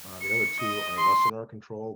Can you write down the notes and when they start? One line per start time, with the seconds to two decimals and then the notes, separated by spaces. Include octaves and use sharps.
0.22 C#7
0.59 D#5
0.97 C6